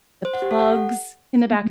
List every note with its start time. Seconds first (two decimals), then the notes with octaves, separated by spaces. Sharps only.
0.25 C5
0.33 F#5
0.42 G4
0.51 A4
0.59 F#5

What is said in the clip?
the plugs in the back mm-hmm.